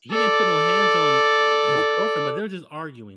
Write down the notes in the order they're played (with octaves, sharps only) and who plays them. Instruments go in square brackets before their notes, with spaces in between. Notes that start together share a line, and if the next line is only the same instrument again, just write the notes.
[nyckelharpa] A4 D5